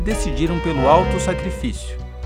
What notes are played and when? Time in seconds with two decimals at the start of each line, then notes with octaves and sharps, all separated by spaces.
0.10 D#4 G#4 D5
0.47 G2 A#4
0.76 C#2 B3 E5
1.05 C5